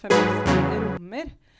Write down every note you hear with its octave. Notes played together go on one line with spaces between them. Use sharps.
G#2 F#3 G#4 B4
E2 C#3 F#3